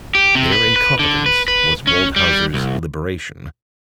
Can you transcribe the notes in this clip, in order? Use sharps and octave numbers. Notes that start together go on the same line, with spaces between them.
G4
C3
B4
B4
D3
B4
B4
C#4
G3
C2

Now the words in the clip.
Their incompetence was Waldhauser's liberation.